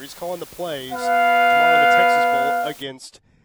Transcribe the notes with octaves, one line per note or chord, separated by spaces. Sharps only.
B3 B4 F5